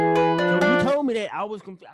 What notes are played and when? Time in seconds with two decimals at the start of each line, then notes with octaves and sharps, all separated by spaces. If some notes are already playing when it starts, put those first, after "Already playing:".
Already playing: E3 G#4
0.15 B4
0.38 F3 D4
0.61 D4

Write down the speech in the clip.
So when you told me that, I was confused.